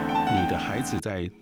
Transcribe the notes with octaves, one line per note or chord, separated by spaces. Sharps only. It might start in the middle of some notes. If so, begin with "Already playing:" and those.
Already playing: E2 D3 A3 C4
G5
A5
F#5
G5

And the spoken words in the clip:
你的孩子在。